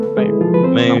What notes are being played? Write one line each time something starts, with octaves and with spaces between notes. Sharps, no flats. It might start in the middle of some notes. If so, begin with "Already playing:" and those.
Already playing: A3 B3 A4 B4
G#3 G#4
E4
F3 F4
B4
C4 C5
C5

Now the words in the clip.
Ben, Mais Non.